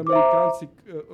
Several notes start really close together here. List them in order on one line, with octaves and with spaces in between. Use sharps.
D6 C5 E5 A#5